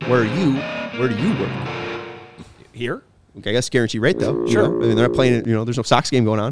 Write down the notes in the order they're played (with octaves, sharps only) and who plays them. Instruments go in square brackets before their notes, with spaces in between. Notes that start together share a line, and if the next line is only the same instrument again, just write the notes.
[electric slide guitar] E3 F#3 C4 D4 G#4 C5
A#3 D5 D#5
A#3
G#2 C3 E3 F#3
F4 A4 A#4 D5 F#5
[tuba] A#1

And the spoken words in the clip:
Where are you? Where do you work? here. Okay, I guess guarantee rate though. You Sure. know? I mean, they're not playing. You know, there's no Sox game going on.